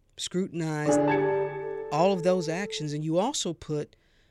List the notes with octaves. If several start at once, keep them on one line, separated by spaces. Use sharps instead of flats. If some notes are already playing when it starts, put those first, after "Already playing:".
D3 D4 G#4 D5
G4 A5 G#6 C#7
A4